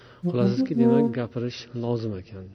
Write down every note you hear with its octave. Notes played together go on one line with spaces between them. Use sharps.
F3
G3
C4
A#3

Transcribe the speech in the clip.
qilasizki demak gapirish lozim ekan.